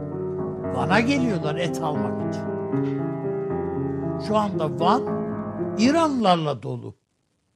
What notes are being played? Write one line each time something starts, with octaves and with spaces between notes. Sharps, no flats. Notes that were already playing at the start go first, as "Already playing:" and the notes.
Already playing: F#2 D3
F#3
G#1
F#2
D3
E3
G3
C4
G#2
E3
G3
C#3
E3
G3
F2
C#3
E3
G#2
F3
G#3
A1
G#2
F3
G2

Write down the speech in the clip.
Van'a geliyorlar et almak için. Şu anda Van İranlılarla dolu.